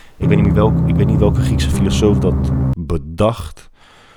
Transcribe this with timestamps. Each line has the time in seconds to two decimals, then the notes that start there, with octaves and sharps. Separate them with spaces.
0.22 C3 E3
0.41 D2
0.60 C3
0.79 D2
0.97 C3
1.17 D2
1.35 C3
1.53 D2
1.72 C3 G3
1.91 D2
2.09 C3
2.28 D2
2.47 C3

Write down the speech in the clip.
Ik weet niet, welk, ik weet niet welke Griekse filosoof dat bedacht.